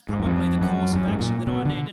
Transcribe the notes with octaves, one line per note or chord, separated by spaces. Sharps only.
G#2
F#2
F2
F#2
F#2
G#2
A#2
B2
D3